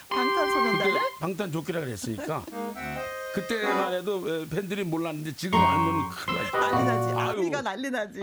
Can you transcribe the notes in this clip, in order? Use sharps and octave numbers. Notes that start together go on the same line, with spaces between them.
G4 C6
G#3 A#3 D#4
D2 C4 E5 F#5 G5 E6
C5 D#5
G3 C4 C#4 F#4 G#4 B4
F#2 G4 A#5 C6 C#6
C5 C6 E6
G4 B4 D#5
A#2 F#4 D5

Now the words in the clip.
방탄 소년단을 방탄 조끼라 그랬으니까. 그때만 해도 팬들이 몰랐는데 지금 알면 큰일 나죠. 난리 나지. 아비가 난리 나지.